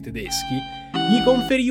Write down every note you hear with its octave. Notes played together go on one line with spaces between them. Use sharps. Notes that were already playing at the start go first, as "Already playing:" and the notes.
Already playing: C#3 F#3 A3 C#4
G5
E3 G#3 C#4 E4 G4 F#5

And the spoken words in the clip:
tedeschi, gli conferì